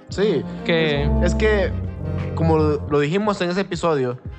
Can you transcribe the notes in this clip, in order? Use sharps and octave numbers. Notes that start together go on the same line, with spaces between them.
F3
A#3
C2 A3
F#2
F#1 D#3
F2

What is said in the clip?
Sí. Que... Es, es que, como lo, dijimos en ese episodio,